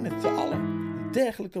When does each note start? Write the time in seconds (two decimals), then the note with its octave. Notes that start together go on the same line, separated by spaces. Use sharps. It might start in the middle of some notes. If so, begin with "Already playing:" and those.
Already playing: A2 F3
0.10 E4
0.24 E4 G#4
0.38 E4
0.51 G#2 E3